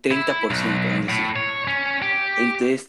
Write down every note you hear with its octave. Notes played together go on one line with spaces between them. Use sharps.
E4
B1
A2
C#5
C#4
G4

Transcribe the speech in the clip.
30%, un decir. Entonces